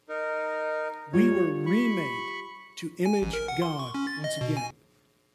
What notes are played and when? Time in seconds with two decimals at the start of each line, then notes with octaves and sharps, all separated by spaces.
0.09 D#4 A#4
1.13 G3 F4 C#5
1.66 B5 C#6
3.06 G#5
3.22 A1
3.33 A#4
3.48 F#5
3.62 C6
3.79 C#6
3.95 C#4
4.07 A6
4.24 D#5
4.41 B2
4.57 G#5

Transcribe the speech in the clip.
We were remade to image God once again,